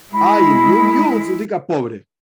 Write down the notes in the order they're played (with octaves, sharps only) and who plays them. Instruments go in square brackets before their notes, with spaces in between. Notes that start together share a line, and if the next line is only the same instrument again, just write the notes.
[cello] G#3 E4 [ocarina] B5